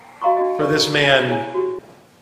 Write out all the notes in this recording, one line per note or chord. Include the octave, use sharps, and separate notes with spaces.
F#4 D#5 F5 A#5 C6 C#6
D4 F#4 D#5
B4 D5 C#6
G#5
E4 G#4 C#5 G#5
F#4 G4